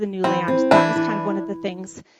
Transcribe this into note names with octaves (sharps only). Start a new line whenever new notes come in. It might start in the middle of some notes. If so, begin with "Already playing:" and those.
E3 C4
C4
E3 D4 E4
E3